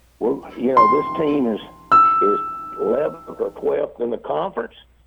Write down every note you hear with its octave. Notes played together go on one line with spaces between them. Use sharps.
C6
E6